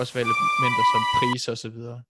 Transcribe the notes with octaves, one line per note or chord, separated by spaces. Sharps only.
D6
B5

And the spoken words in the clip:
også være elementer som priser osv.